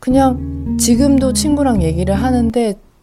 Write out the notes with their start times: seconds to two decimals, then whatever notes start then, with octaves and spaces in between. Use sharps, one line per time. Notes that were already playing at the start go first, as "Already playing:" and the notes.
0.10 D#2 C#3 C#4
0.38 C#4
0.66 A#3
0.93 D#2 C#3 A#3
1.21 G#3
1.49 C#4
1.76 D#2 C#3
2.14 A#3
2.17 C#4